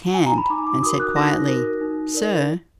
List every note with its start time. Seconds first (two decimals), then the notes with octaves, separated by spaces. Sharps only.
0.14 G#5
0.26 A#5
0.38 B5
0.50 D#4 D6
0.67 D6
0.83 F#4 A#4 D#6
1.00 F#6
1.16 D#4 A#6
1.49 F#4 A#4
1.81 D#4
2.14 A#4 D5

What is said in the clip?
hand and said quietly, Sir,